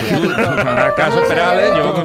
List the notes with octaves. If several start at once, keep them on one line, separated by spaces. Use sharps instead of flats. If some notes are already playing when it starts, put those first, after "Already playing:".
D#5
D5
A#4
C5
E5
D#5
D5
E5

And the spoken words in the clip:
Tú no harás caso, Perales, yo